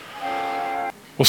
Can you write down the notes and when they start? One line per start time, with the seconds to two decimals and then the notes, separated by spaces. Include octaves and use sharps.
0.12 G#5
0.20 C#4 F4 A4 F5 G5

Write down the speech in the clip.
Og